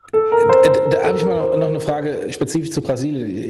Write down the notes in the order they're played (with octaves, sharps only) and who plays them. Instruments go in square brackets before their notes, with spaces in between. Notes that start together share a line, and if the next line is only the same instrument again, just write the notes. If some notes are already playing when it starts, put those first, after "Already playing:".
[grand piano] A4
A#4
C5
C5
A#4
A4
A#4
C5
A#4